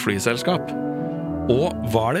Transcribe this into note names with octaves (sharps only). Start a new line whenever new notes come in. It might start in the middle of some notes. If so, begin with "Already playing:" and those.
Already playing: B2
F#3
B3
E4
D3
B3
D4
E3
D4
E2
A3
E4
A2
F#3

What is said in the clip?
flyselskap. Og hva er